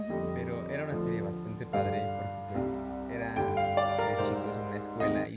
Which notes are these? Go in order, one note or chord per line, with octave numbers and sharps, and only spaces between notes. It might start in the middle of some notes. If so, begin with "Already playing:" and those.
Already playing: D#5
F2 D3 G3
D2 D3 F3
G2 D3 G3 F5
C2 C3 G3
G2 D3 G3 G5
F5
D5
A#4
G#2 G3 C5
D2 C3 D#3 D#5